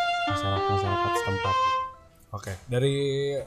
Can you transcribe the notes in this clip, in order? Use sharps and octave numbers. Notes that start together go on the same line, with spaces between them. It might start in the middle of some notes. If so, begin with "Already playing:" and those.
Already playing: F5
D4
G4
F4
A#4
C5